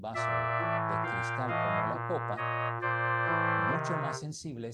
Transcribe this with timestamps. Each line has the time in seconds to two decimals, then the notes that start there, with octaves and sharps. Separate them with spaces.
0.15 A#2 D5 E5
0.59 A2 E3
1.04 A#2 F5 G5
1.48 A2 E3 D#5 F5
1.93 A#2
2.37 A#2 C#5 D#5
2.82 A#2 C5 D5
3.26 A2 E3
3.71 C3 D#3